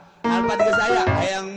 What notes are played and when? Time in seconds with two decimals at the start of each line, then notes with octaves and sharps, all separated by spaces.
0.24 A#3
0.43 A#4
0.59 E5
0.73 F6
0.89 F#4
1.07 A1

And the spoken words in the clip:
Alban geus aya hayang